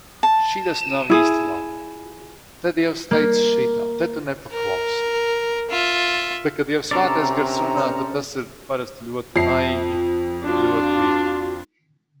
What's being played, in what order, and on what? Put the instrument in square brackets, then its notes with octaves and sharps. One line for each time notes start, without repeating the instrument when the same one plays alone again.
[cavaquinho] A5
[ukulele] E4 G#4
[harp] A#3
[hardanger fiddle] A#4
F4 E5
[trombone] C3 [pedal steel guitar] C#4 A4 D5 [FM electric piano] D4 C6 D6 [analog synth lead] A#5
[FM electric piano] D4 A#4 C5
[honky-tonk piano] F2 C7 [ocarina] E5
[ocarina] F4
[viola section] D4 F4 [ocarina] F#4